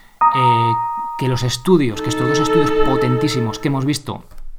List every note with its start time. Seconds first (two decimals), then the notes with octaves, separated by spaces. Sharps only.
0.21 A#5 D#6
1.96 D#4 A4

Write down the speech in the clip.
eh, que los estudios, que estos dos estudios potentísimos que hemos visto